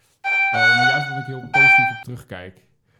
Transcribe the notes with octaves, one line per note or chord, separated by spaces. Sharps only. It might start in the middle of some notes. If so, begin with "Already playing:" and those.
G5
F#5
G5